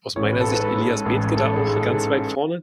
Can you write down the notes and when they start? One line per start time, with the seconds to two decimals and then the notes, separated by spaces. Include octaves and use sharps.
0.16 A1 C#5
0.29 B4
0.40 A4
0.47 G#2
0.52 B4
0.76 G#3
1.06 A1
1.36 A1 A4
1.56 G#4
1.66 G#2
1.76 A4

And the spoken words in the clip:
Aus meiner Sicht Elias Bethke da auch ganz weit vorne.